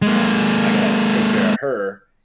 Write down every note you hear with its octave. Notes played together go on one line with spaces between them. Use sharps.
G#3 A#3